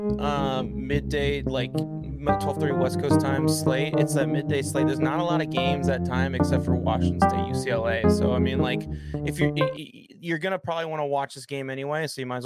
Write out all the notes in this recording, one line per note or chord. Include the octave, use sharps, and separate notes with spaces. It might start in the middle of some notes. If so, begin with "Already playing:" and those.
Already playing: G#3 G#4
C2
D#3
C2
C2
C2
C3
D#3
C2
G2 G3 G4
D#3
F3 F4
G2
G2 D#3 D#4
D#3
D#3
D3 D#3 D4
D#3
G2
D#3 D#4
D#3
D#3
F2 F3 F4
F2
F2
F2 D3 D4
F2
F2
F2 G3 G4
C3
F2
F2 G#3 G#4
F2
D#3
D2
D3
D3
C5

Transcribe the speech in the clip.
um midday like twelve thirty West Coast time slate. It's that midday slate. There's not a lot of games that time except for Washington State UCLA. So I mean, like if you you're gonna probably want to watch this game anyway, so you might as